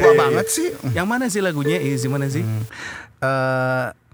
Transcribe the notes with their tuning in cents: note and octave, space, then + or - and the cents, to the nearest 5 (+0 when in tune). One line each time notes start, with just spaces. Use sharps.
A4 +25
A4 +10